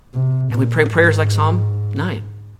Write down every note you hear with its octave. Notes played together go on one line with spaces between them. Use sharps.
C3
A#2
G#2